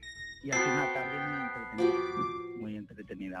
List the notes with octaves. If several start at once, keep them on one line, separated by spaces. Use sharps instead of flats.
A#6
B3 C4 F#4 A4 G5 C7
F3 F#4 G4 D6